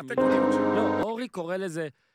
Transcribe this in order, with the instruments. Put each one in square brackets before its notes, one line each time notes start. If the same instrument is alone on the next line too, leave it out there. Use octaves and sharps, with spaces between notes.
[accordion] G2 D3 G#3 D#4 [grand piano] C4